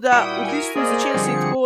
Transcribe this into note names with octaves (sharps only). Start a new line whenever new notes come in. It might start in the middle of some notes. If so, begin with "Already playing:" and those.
A#2 G3 E4 F#4 G5 D#6
A#4 G#5
A#3 G#4 C5 D5 D#5
D3 F3 G3 C4 C#7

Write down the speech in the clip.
da v bistvu začel se je tako,